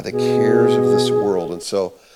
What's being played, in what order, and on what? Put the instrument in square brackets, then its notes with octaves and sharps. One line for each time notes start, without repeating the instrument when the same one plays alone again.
[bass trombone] B2 [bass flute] G#4